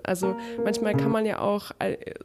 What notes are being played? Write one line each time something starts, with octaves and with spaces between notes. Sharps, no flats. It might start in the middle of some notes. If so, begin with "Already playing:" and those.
A#3 A#4
A#3
C#3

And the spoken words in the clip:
Also manchmal kann man ja auch, äh,